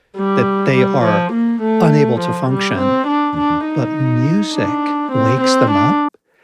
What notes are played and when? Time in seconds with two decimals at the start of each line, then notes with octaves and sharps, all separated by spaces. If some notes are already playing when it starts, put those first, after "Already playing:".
0.17 G3
0.75 G3
1.03 F3
1.33 A#3
1.62 A3
2.20 F3
2.50 G3
2.79 C4
3.07 D4
3.37 D4
3.66 D#4
4.53 D4
5.12 C4
5.42 C4
5.71 D4